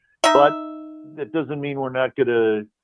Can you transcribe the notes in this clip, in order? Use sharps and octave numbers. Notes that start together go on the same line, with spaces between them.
D#4 E5